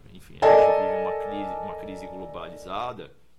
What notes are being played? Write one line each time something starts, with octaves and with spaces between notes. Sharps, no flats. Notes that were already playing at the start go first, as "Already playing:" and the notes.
A4 A#4 D5 D#5 G#5 A5